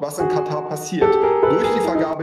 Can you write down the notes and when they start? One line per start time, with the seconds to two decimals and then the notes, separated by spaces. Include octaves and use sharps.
0.19 F#4 G#4
1.01 G4 A4
1.22 G#4 A#4
1.43 A4 B4
1.63 G#4 A#4
1.84 E4
1.95 D#4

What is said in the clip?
was in Katar passiert. Durch die Vergabe